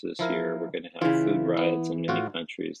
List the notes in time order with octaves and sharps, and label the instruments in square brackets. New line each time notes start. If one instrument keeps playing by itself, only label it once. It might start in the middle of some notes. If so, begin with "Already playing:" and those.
[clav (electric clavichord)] F3 E4 A#4
[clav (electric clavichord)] C#3 F4 [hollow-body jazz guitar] E3 E4
[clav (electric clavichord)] B3
A2 F4 F#4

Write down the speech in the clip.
this year. We're going to have food riots in many countries,